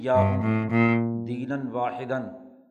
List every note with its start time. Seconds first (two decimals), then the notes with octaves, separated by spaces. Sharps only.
0.15 G2
0.43 A2
0.71 A#2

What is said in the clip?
ہم دین واحدن